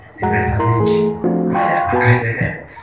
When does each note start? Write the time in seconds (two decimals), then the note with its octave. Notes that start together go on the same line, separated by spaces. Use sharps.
0.22 F2 A2 G#3 F#4 F#5 A#5
0.59 E4 A#4 A#5 C6
0.80 E3 A3 G#4
1.24 F3 A3 C4 D4 F4 F#4
1.54 F5 G5 C6 C#6
1.93 B3 F#4 B4 G#5 A5 B5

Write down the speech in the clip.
ni pesa mingi. Haya akaendelea